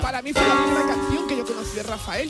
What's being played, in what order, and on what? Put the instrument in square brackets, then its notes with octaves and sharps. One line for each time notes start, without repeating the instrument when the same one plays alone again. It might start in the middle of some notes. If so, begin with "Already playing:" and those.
[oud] G3 C#4 D4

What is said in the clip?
Para mí fue la primera canción que yo conocí de Rafael.